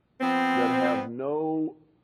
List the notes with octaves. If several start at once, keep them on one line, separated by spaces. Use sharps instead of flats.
F3 B3 C4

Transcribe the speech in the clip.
that have no